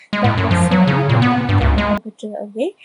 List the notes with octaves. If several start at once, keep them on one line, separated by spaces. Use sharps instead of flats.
G#3
A2
F#2
F3
F#3
C#3
A#2
B3
G2
C#2
G#3